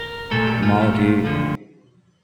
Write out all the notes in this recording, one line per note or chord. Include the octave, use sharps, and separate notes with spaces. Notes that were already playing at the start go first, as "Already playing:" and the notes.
Already playing: A#4
A#2 A3 A4
G4
F4
A#2 A3
F2 D3 F3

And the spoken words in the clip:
Mau dipotong